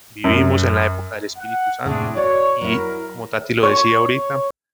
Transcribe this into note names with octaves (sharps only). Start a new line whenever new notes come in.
F#2
F#5
A2 C3 A3 D4 G#4
F#4 A#4 C#5 D5
F#3 E4 A#4
C#5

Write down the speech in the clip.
Vivimos en la época del Espíritu Santo y como Tati lo decía ahorita,